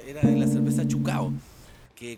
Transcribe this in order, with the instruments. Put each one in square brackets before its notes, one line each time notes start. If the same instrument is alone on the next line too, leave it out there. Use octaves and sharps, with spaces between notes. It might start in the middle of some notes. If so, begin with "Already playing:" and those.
[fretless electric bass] C#3 A3 A#3 D4